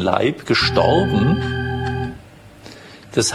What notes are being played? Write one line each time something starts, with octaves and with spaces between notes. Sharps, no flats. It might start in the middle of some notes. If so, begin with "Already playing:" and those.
E2 B2 G4 G#5 G6